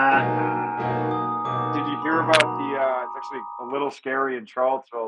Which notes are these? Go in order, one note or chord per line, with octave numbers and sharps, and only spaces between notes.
G#5
B2 F#3 A#3 D#4 F#4 A#5
B2 F#3 A#3 D#4 F#4
D#6
B2 F#3 A#3 D#4 F#4 D6
B5
B2 F#3 A#3 D#4 F#4 A#5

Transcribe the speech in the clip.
Did you hear about the? Uh, it's actually a little scary in Charlottesville.